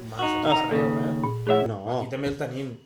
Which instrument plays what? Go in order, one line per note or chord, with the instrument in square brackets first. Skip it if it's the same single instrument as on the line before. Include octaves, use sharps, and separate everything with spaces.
[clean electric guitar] D#4 F#4
D#4 A#5
[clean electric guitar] D#2 C#3 [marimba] A4
[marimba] A#2
[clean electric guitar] A2 F3 E5 [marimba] G#4 C#5 F#5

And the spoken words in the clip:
Home, està tot Els- arreu, eh? No, Aquí també el tenim.